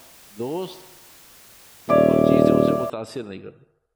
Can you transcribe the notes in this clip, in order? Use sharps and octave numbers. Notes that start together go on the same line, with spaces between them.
D#1 C#5 D5 E5